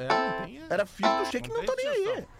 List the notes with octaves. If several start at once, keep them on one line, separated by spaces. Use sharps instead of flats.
C4 E4 A4
C4 E4 A4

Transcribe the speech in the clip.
É, não tem. Era filho do sheik Não não, tá nem aí.